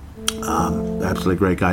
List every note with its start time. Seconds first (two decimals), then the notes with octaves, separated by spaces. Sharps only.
0.16 A3
0.60 F3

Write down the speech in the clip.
Um, absolutely great guy.